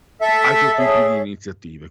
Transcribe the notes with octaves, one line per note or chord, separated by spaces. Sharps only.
A4 E5
G#4 C#5